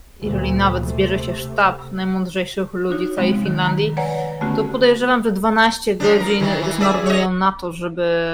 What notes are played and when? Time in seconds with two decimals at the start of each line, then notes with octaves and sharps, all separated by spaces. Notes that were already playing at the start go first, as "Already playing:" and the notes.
0.21 D2 A#2
0.79 C3 A3
2.89 D4 D#4 F#4 C#5
3.17 C3 F3 G3 G#3 B3 C4
3.46 D#3
3.65 A#5
3.97 B4 C#5 D5 F#5 G#5 A#5
4.41 D3 A3 B3 C#4 F#4 G4
6.00 A2 F3 D4
6.20 A#4
6.40 D#3 E3
6.62 E3
6.80 G#4 D5 E5
7.06 C#5 D#5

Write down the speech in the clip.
jeżeli nawet zbierze się sztab najmądrzejszych ludzi całej Finlandii, to podejrzewam, że 12 godzin zmarnują na to, żeby